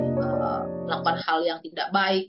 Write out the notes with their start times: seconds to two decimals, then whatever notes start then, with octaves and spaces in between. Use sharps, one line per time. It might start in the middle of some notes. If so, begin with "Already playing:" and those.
Already playing: F2 C3 F3 A#3 D4 D#5
0.17 C#5
0.33 D5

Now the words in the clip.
uh, melakukan hal yang tidak baik.